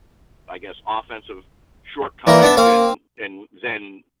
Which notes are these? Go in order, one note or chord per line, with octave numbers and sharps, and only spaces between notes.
E3 A#3 A#4 D5
B3 D4 E5
A#3 C4 F5